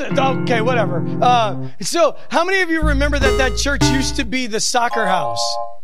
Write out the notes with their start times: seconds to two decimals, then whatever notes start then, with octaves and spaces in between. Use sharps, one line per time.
0.11 C3 D#3 F3
2.82 A1
3.21 D2 G#4
3.81 C3 D4
4.90 D5 F5 G#5 C6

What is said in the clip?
Okay, whatever. Uh, so, how many of you remember that that church used to be the soccer house?